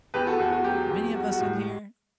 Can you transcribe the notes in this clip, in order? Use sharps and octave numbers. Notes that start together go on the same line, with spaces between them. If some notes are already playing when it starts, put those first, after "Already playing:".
E2 G4 B4
F#4 A4
E2 F#4
F#4
F#3 G4
E2
G3 F#4
F#4
A2